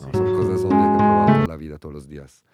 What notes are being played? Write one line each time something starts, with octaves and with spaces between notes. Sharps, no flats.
G#2 F#3
G#2
G#3 C#4
G#2 G#3
C#3 A3